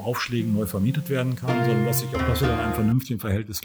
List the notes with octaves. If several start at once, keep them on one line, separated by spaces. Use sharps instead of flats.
F3
C3 A#3 F4 A#4
D#2 B2 C4
D2 F3 A#3 D#4